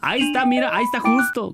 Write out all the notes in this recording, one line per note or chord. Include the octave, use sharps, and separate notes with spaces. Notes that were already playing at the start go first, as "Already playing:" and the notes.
D4 D#7 F7 F#7
G5
D#5
B5
E4 G5 D6 D7
F#6